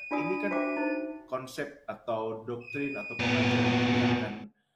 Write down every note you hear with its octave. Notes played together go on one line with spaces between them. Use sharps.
D4 F4 F#4 D5 G#5 D#6
D4 F#4 C5 E5 G5 D6
D#4 C5
A#2 B3